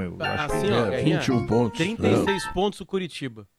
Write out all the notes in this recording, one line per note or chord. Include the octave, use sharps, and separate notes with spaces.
F#5 G5 A5 F6
G#4 C5 E5 G5 A5
C2 F4 C#6
A#4
D3 D#3 F#3 G3 B3
A5 A#5 E6 G6 A6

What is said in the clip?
Eu tá, acho assim, que ó, é, 21 pontos. 36 é. pontos o Curitiba.